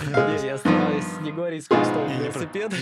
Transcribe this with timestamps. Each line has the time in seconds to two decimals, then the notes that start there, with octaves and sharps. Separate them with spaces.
0.14 G#3 F5
0.65 G2 D#3 F3 B3
1.71 A#1 G#2 B2 F4 G#4